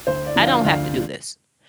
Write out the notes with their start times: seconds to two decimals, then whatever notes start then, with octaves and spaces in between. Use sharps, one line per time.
0.07 D2 C5
0.26 D5
0.36 D3 F3
0.45 F5
0.65 D2 F5
0.94 D3